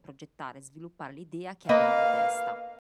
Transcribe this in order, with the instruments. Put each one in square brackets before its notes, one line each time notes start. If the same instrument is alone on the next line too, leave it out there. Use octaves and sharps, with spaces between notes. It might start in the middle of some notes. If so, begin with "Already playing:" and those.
[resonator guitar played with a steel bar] A#3 B4 D#5 [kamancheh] F5